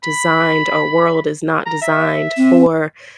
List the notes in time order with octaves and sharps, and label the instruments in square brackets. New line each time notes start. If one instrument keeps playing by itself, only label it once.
[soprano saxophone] B5
A#5
E5
[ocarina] C4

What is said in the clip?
designed, our world is not designed for,